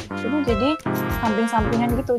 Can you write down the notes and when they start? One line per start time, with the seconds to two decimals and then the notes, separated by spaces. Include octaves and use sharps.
0.10 G2 F4
0.49 C5 E5
0.86 G#2 C3 F3 A#3
1.29 C5
1.64 A#2 C#3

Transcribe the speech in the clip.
itu jadi samping-sampingan gitu.